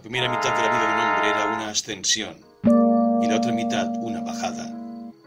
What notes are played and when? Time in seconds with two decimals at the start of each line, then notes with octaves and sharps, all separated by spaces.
0.17 G#3 D#4 A4 E5 F5 A#5
2.64 G#3 A#3 D5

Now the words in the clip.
primera mitad de la vida de un hombre era una ascensión y la otra mitad una bajada,